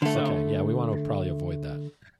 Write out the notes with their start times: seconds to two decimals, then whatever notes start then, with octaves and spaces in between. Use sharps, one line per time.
0.02 D3 A3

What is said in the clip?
So okay, yeah, we want to probably avoid that.